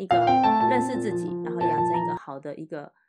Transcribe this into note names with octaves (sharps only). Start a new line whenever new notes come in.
A#2 F5
C4 G5
A3 A5
A#2 A5
C4
A#2
F3
F3
A#3
A#2 A5
F3 A5
A#2 A#5